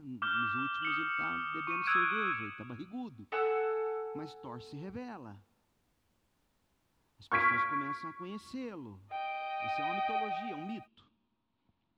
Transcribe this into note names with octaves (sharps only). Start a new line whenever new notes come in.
D6 F6 G6 G7
D#6 C#7 F#7
C#6 D#7
D#6 E6 F#6 G#6 D7 E7
A4 F#5 G#5 E6
C#6 F6 G#6 B6 D7
D#5 G5